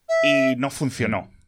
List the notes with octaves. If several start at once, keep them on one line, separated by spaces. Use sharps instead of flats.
E5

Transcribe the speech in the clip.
Y no funcionó.